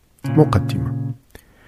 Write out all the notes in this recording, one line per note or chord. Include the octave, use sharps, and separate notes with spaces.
A#2 C#3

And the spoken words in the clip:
مقدمة.